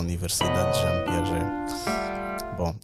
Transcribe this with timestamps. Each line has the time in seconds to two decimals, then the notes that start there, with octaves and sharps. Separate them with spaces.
0.41 E2 A2 C3 B3 C#5 D#5 B5
1.08 D4 F4
1.87 G3 A3 E5 F#5